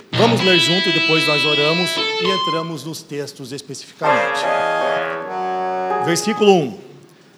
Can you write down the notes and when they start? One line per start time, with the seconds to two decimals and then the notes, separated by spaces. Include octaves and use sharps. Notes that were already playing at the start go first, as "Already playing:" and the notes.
0.14 B1
0.40 E4
1.98 A4
2.26 C6
4.04 C#3 A#3 C5 D5 A5 C6
4.43 E2 C#5 D#5 F5 G#5
4.81 E2 C#5
5.23 F#2 F#3
5.90 G#4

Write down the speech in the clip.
Vamos ler junto, depois nós oramos e entramos nos textos especificamente. Versículo 1.